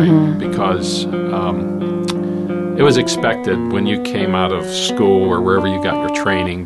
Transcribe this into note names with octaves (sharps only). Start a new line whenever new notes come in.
G2
F3
G2
F3
G2
F3
G2
F3
E4
B3
A#2
B3
F#3
F#3
B3
A#2
D4
D4
D4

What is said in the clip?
Mm-hmm. Because um, it was expected when you came out of school or wherever you got your training